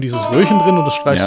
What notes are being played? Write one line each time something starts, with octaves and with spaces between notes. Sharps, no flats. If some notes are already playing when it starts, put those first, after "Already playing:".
E4
D#4
F3
D4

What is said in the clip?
dieses Röhrchen drin und das streichst ja.